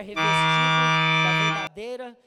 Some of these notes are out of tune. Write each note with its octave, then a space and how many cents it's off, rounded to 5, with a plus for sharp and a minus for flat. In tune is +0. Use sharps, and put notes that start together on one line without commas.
D#3 +40 D6 +0